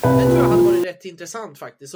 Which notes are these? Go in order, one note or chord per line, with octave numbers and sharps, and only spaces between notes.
C2 B4
A#2
F3